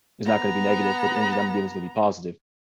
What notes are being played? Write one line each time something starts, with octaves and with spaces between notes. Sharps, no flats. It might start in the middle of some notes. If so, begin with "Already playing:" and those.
B3 A#5